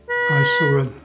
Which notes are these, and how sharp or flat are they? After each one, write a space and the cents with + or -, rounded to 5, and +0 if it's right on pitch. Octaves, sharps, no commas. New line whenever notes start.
B4 -30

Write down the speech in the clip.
I saw a